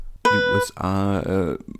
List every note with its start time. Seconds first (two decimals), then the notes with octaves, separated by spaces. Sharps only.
0.25 B4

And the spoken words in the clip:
Die USA äh,